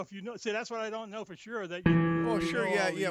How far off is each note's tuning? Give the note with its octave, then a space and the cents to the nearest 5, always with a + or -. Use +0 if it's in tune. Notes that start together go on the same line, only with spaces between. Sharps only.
E3 +10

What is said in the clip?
if you know. See, that's what I don't know for sure. That you. Oh, you sure, yeah, yeah,